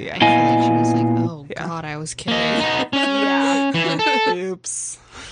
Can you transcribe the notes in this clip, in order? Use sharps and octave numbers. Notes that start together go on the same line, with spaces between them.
A#2 B3 E4 D#5 F5 G#5
A#3 D#5
B3 D#4
C#4
E3
A4